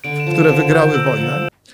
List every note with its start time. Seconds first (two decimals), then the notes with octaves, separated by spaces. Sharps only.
0.04 D3 D7
0.20 E7
0.26 F3
0.35 E7
0.49 D3 D7
0.71 D3 G6
0.94 A#4 E6
1.17 F3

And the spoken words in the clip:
które wygrały wojnę.